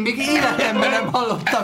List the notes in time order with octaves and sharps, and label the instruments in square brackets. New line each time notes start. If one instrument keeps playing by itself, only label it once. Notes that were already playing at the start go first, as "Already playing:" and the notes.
[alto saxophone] D4 [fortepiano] F4
[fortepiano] F6
[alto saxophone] C4 [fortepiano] B4 C#5